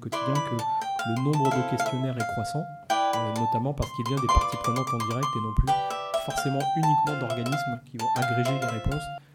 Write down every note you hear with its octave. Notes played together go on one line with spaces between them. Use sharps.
E4 B4 D5 C6
B5
A5
G5
F5
C6
A5
E5
E4 A4 C5 F5
F5
E5
F5
E4 B4 D5 G5
B5
A5
C6
C6
D6
F4 B4 D5 C6
D6
C6
D6
C6
D6
C6
D6
C6
G4 B4 D5 G5
E5
E5
G5
F5
G5
A5
F4 C5 F5
E5
E5
F5
A5
G5
F5
F4 C5 E5
F5
E5
F5